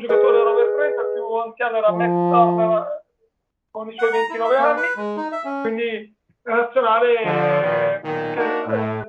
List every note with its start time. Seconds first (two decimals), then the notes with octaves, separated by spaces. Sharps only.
0.09 G#4 B4 D#5
1.89 F3
3.99 F#5
4.13 A#5
4.30 E4
4.44 E5
4.58 A#3
4.77 B4
4.97 G#3
5.16 D#4
5.32 E5
5.45 C#4
7.24 D3 F3
7.62 A#2 D#3 F3 F#4 B4
8.04 B1 A#2 D#3
8.36 A#3 D4 D#4 F#4 A#4
8.67 A2